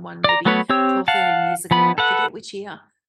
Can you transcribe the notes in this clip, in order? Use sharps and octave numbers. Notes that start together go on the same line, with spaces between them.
D5 A#5
F#3 A3 B3 B4 C#5
C4 G4 C#5 E6
F5 F#5 A5
F3 B3 B5
A4 B4 F#5